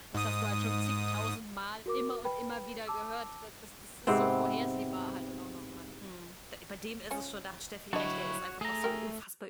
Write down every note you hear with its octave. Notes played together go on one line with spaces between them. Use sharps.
G#2 D#6
F#4 A#4 D6
B4 G5 B5
A5 D6 E6
G#2 C3 B3 C4
F3 C#4
F#3 D4 E4 F#4 C#5 D#5
A3 G#4 A#5
A#4 G5